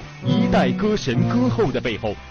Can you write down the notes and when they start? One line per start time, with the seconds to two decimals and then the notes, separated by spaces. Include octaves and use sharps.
0.21 A#2 F#3 B3
1.12 A#2 F3 A#3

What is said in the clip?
一代歌神歌后的背后